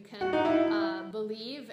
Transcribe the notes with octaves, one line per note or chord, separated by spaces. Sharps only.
F#4
D#4
E4